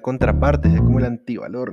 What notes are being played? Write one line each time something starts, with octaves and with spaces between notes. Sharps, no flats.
D1
E2
A#1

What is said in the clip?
contraparte, es como el antivalor,